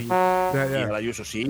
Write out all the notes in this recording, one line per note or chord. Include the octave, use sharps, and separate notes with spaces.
F#3